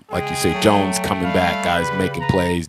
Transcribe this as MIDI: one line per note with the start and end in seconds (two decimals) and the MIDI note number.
0.11 0.46 49
0.11 0.53 56
0.11 0.85 68
0.11 1.21 79
0.53 1.17 54
0.53 1.69 57
1.24 1.69 55
1.24 1.73 77
1.24 2.26 83
1.76 2.48 49
1.76 2.15 55
1.76 2.12 71
2.21 2.44 71
2.21 2.54 82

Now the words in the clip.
like you say, Jones coming back, guys making plays.